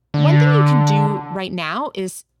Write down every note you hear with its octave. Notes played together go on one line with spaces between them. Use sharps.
D3